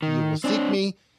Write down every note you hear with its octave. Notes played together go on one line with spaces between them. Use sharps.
D#3
C4 D4